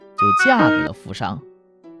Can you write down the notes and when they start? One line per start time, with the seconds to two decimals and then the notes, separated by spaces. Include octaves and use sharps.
0.19 D#6
0.39 F#4
0.59 D#4 A#4